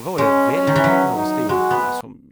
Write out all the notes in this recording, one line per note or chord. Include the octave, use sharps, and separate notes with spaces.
G#3 C#4
C#4
D#3
E3
F#3
D#4
G#3 F#4
B3